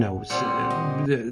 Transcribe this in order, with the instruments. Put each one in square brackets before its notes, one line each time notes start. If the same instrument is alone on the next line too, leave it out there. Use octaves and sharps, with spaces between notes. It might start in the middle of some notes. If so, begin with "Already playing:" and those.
Already playing: [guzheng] G#3 F#5
A#2 G3 C4 F#5
D#5